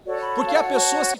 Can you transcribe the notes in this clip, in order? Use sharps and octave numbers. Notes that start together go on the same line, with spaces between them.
F#4 A4 C#5 D5
B5
A5
F5
F#5
F#4 A5
C#5